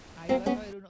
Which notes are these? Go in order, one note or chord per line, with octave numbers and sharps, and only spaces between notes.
A#3 C4
B3 C#4